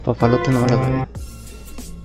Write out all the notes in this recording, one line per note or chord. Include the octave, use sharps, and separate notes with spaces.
F4 B4
C3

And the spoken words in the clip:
Papalote no me lo sabía.